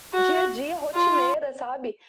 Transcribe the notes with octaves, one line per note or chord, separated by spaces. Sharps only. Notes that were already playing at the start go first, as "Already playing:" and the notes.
F#4
F4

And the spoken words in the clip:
dia a dia, rotineira, sabe?